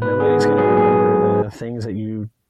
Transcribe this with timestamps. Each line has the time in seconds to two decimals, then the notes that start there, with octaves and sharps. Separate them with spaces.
0.02 G#2 B4
0.20 B3 G#4
0.39 G#2 B4
0.58 F#3 G#4
0.77 G#4